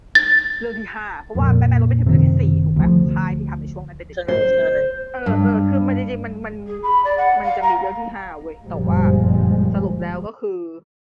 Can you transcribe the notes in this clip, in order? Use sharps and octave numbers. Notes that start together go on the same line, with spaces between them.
A6
F2 A#2
F#1 C3 D#3
D2 F3
C5
G2
G#4
B5
D5
F#5
F5
A#5
G1 F#2 A#2 F3 G3 G#3